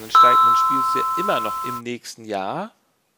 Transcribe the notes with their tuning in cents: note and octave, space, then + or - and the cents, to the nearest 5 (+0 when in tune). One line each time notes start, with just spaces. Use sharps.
C6 -20 E6 +0